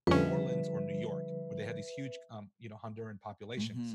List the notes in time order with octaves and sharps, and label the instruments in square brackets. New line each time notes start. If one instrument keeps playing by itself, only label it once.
[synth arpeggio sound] F2 C#4 [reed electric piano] D3 F3 G3 [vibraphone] B4 E5